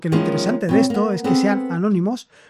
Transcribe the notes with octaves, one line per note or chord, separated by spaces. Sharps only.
D#3 F3 G#3 A#3 C#4 E4
B2 C4 C#4
A#3 B3
B3 C4 G#4 A4